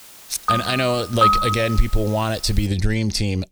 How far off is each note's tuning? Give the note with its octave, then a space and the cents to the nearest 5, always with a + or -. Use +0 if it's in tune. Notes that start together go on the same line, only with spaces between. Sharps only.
D#6 -15
D#6 +35